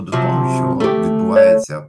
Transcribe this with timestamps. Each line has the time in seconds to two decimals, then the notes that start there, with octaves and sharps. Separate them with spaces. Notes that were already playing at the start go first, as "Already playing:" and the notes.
0.12 C3 F3 F#3
0.80 A3 G4
1.36 C#5